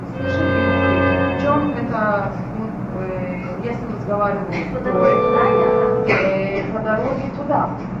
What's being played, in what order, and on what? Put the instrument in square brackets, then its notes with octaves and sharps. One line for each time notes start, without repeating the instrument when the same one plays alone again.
[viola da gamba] F#2 C5
[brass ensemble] A3 B3 [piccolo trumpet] D6